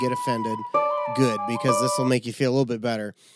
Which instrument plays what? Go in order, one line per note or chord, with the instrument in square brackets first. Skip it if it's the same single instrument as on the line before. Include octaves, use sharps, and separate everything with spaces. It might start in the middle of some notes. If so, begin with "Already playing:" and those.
Already playing: [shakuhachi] B5
[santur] D5 [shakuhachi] A5
[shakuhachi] C6
B5
A5
G#5
C6
[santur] D5 [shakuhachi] B5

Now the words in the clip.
get offended, good because this will make you feel a little bit better.